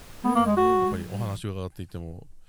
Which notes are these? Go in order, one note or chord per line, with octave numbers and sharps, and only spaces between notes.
B3
A#3
G#3
F#4